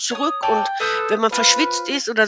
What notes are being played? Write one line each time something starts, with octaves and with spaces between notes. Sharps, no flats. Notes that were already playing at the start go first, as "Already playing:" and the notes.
C#5 D#6
A4 C#5 D5 G5
A4 B4 D#6 G6
F4 B4 C5